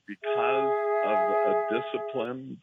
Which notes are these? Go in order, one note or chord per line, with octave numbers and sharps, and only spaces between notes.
G#4 E5